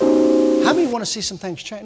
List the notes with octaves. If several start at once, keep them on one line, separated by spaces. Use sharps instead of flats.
B3 C#4 D#4 F#4 G4 C5